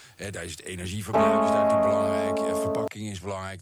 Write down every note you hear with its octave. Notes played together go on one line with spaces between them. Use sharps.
G#3 A3 C#4 D#5